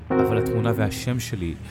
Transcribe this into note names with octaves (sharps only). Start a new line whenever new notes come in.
D#3 C4 F#4 A#4